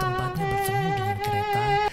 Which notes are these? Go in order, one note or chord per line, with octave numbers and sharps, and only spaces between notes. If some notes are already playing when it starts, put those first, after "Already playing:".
Already playing: F#4
G4
G#4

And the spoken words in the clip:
tempatnya bertemu dengan kereta,